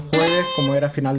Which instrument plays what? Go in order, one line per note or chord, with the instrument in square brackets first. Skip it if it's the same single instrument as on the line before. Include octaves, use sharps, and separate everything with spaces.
[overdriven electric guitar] D4
G#4
C5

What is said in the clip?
jueves, como era final